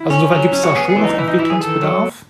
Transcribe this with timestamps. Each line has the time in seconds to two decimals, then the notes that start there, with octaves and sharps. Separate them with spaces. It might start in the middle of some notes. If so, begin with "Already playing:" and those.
Already playing: E4
0.10 C#4
0.32 F#3
0.53 C#4
0.64 F#4
0.75 B3 G#4
0.89 G#4
0.96 E3
1.04 D#4
1.18 E3 E4
1.28 D#4
1.39 E3 E4
1.50 G#4
1.61 D#3 A4
1.82 F#3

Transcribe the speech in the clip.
Also insofern gibt es da schon noch Entwicklungsbedarf.